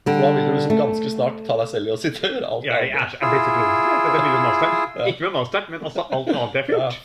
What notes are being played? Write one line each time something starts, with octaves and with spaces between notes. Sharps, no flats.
D3 G3
A3
E4 F4 G#4 E6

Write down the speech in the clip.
For da vil du liksom ganske snart ta deg selv i å sitte og gjøre alt Ja, jeg, er, jeg blir så produktiv jeg, at jeg begynner med masteren. Ikke med masteren, men altså alt annet jeg Ja, gjort.